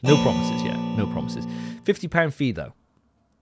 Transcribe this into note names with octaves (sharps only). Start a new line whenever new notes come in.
A#1 D4 B4 C#5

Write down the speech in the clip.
No promises yet. No promises. Fifty pound fee though